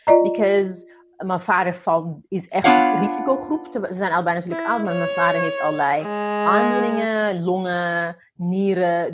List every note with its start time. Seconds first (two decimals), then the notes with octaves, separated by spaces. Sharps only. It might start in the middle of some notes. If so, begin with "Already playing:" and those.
0.07 F4 D5 D#5 A#5
2.64 B3 D4 F4 C#5 F5 F#5
4.51 E4
4.88 C#5
6.02 G#3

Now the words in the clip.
Because mijn vader valt, is echt risicogroep. Ze zijn allebei natuurlijk oud, maar mijn vader heeft allerlei aandoeningen, longen, nieren.